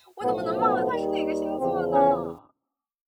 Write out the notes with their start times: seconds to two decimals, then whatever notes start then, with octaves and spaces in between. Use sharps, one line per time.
0.20 B1 A2 F3 B3
0.55 B3
0.89 D#2 D#3 G3
1.57 E2 C#3 F3 C4
1.91 C#4